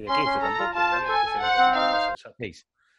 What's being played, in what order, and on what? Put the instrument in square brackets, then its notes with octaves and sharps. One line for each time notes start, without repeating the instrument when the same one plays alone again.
[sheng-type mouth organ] C#4 [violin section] C6
[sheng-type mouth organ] C#4
[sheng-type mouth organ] A4 [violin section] A#5
[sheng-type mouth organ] F4
[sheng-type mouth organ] F4 [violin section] A5
[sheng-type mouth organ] C5
[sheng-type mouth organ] A4 [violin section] G#5
[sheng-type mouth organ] A4
[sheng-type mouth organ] C5 [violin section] F#5
[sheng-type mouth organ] C4
[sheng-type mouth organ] D#4 [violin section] F5
[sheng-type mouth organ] C5